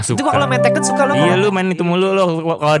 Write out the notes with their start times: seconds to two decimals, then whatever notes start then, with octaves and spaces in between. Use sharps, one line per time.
0.16 F#5
0.25 E5
0.34 C3 G3 D5
0.76 A5
0.82 G5
1.01 G5
1.05 A5
1.18 C6